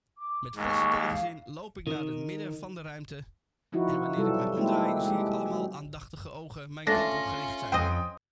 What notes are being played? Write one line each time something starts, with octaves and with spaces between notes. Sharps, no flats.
D6
D#2 G#2 C6 C#6
F5
D#3
D#3 F3 D#4 E4 F#4
C3 E3 F#3 G3 A4
D#3 G#3 A#3 C4 D4 E4
G#3 G4
F#3
A3 C#4 D4 F4 A#6
F2 C5 D#5 G5 D#6